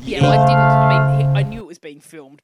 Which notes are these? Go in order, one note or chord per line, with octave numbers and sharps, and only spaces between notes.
C#3 A3 C5 F5